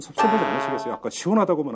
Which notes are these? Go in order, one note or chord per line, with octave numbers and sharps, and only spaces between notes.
C#3 A3 G4 A5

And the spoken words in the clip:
섭섭하지 않으시겠어요? 아까 시원하다고만